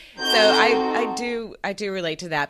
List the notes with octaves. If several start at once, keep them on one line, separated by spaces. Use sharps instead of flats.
C4 D#4 F#4 A4 G6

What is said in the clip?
so I, I do, I do relate to that.